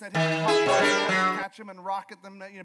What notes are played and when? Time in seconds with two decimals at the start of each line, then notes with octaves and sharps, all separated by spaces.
0.15 D#3
0.48 E4 G#4
0.66 B2 C#5
0.79 G3 D4 A#4
1.09 F#3